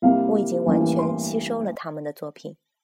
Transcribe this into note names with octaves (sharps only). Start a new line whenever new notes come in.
C2 C3 G3 A#3 F5
A1 G2 E3 A#3
C6